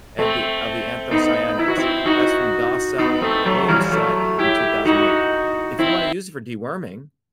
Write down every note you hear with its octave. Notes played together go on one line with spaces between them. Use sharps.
A3 C4
B3 D#4
E4
F#4
C4 E4
D#4 F#4
B3 D#4
A3 C4
F#3 A3
E3 G3
F#3 A3
E4 G4
D#4 F#4
C4 E4